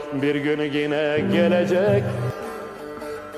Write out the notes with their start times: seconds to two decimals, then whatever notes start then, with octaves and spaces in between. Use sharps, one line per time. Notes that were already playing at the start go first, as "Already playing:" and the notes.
1.16 A#2 G3
1.88 G2 B2